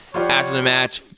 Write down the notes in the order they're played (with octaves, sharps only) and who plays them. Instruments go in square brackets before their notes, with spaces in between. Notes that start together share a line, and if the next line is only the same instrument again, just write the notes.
[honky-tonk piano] F3 F4 G4 [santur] G3 F#5 C6 [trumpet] C#5